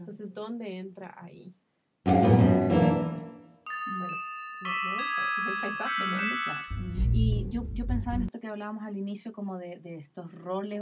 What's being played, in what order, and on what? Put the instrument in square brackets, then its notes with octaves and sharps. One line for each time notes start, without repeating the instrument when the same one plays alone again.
[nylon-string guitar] F#2 F4 G4 F5 F#5
A#2 G3 B3
F#2 B2
E3 A#3 D4 E4
[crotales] D#6 A6
E7
C#6 D6 E6 B6 G7
D#6 G#6 E7
E6 F6 G6 B6 C#7
F#6 G6 B6 C#7 E7
[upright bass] G2
D#1 A#1
D2
G1
G2
F#3